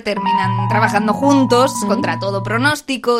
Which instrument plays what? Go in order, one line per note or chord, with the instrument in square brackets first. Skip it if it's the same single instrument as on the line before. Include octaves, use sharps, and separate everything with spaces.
[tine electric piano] F#3 B5
A#5
B5
A#2
G#5
A#3 A#5
F#5
F#3 G#5
G#5
A#2 A#5
B5
A#3 A#5
B5
A#3 B5
A#2
A#2
A#2